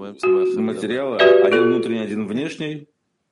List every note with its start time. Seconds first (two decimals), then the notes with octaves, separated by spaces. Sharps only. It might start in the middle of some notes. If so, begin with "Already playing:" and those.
0.23 F#4
1.19 F#4 G4 B4 D5 E5
1.52 F4 A4